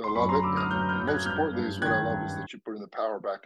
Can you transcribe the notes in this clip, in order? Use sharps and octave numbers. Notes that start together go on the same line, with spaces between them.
C6
F#2 B5 C#6
A#5 C6
D3 D6 E6
D#6 F6
F#2 F6 G6
F6 G6
F#2
F#6 G#6
G2 F6 G6
G2
D#3 F#6 G#6
G2